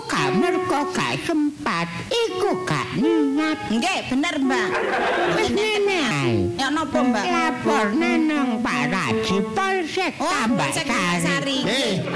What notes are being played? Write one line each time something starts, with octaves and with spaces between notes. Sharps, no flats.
F#4
F#4
A4
G#4
F#4
F4
G#4
F4
D4
B3
B3
A3
B3
B3
B3
A3
C#4
C#4
C#4
D4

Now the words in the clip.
gak mergo gak sempat, iku gak niat. Nggih, bener, Mbak. Wis ngene ae. Ya napa, Mbak? Lapor nang Pak Raji Polsek Oh, Tambak Polsek Sari. Eh,